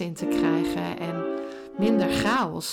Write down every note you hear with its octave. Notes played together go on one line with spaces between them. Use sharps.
F3 A#3 D4 F4 A#4
C#4 E4 G4
F3 A3 C#4